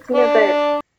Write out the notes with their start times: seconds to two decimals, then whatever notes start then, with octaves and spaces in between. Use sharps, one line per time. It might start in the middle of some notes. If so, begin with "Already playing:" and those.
0.14 D4